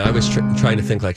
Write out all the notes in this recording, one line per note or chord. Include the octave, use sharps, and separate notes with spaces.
C3 G#3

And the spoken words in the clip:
I was tr- trying to think, like,